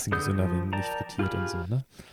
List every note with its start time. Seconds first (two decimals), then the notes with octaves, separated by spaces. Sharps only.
0.12 D3 B3 G#4 D#6 G6
0.32 F3
0.73 A#4 D5 G5 A5 A#5
1.19 F4 G4 G#4 B5 F6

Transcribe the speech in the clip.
bisschen gesünder wegen nicht frittiert und so, ne?